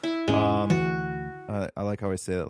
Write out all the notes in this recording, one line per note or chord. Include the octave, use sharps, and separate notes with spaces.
E4
E1 G#2 G#3 C#4
D2 E3 F#4